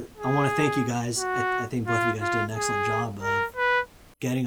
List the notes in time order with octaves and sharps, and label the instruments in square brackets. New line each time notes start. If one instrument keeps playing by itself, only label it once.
[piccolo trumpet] G#4
F#4
F4
F4
G#4
A#4
B4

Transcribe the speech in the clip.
to i want to thank you guys. I, I think both of you guys did an excellent job of getting